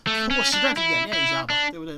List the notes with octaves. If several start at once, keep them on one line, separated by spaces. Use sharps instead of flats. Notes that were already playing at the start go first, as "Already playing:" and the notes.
A3
C#4
D4
E4
E4
D4